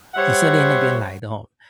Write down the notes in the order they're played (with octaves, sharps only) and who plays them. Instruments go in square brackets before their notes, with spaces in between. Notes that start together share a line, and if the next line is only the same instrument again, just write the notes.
[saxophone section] G3 C5 C#5 E5 F#5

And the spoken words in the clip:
以色列那边来的哦。